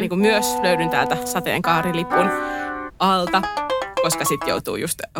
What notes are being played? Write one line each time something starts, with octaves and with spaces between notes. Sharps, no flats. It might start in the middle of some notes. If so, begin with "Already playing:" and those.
B3 A5
B3
C4 D4 F#4 G4
E4
G#4
D4
C5
G3
C5
E3
C#6
E3